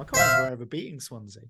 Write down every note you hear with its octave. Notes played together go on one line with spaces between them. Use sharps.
C5 E5 F5